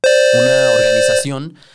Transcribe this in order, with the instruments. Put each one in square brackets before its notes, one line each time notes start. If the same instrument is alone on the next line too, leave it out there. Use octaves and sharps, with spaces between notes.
[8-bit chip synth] C5 D5